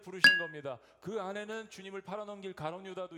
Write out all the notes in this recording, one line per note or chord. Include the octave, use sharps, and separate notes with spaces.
G#6 F7